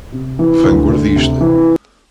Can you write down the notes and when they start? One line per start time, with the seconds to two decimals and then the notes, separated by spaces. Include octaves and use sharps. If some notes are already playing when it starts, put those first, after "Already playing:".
0.12 C3
0.39 E3
0.64 D2
0.89 D2
1.16 C3
1.41 E3